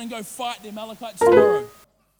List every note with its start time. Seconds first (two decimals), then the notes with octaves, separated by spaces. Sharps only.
1.21 A#4
1.26 F4
1.32 B4
1.37 G#4